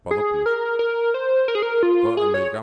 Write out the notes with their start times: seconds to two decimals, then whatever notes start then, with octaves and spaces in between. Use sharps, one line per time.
0.11 G#4
0.46 A#4
0.79 A#4
1.14 C5
1.48 A#4
1.55 G#4
1.62 A#4
1.83 F4
2.17 G#4
2.34 C#5